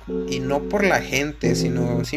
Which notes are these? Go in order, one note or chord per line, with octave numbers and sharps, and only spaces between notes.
F#3 C4 F#4 A4
E3 C4 F#4 A4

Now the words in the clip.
y no por la gente, sino,